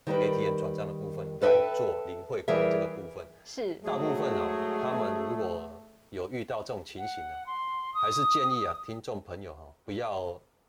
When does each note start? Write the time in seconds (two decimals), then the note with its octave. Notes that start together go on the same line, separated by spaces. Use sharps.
0.07 D#3 G3 A#4 B4
1.42 A4 B4 D#5 E5 G5
2.48 E3 G3 G#4 A#4 E5
3.84 G#2 F#3 A3 G#4
6.98 F#5
7.46 C6
7.94 D#6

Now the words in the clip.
ATM 转账的部分来做零汇款的这个部分是大部分呢，他们如果有遇到这种情形呢，还是建议啊，听众朋友哈，不要